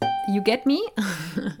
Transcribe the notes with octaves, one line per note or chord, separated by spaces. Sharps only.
G5